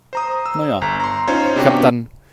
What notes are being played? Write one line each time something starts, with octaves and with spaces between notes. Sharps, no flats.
C5 A#5 D#6
E6
G1 A#5
A#5 C6
C#4 D#4 F4 C5 C#5
C3 B3 D4 F#4 G4